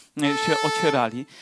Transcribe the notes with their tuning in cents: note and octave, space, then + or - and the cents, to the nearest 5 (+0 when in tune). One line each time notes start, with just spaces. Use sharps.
A4 -5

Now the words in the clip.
e, się ocierali.